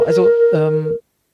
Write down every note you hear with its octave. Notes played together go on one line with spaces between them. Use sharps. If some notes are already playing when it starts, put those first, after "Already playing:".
Already playing: A#4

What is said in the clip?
Also ähm,